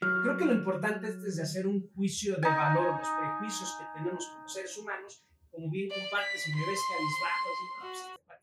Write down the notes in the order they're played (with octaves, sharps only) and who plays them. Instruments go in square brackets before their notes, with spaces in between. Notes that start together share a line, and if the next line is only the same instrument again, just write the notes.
[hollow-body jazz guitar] F#3 [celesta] F6
[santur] D#4 G#5
[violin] D5
B6
C6
F#4